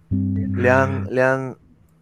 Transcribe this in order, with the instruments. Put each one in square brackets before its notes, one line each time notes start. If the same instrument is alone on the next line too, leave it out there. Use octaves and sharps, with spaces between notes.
[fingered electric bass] G2 G3 C4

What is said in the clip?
le han, le han,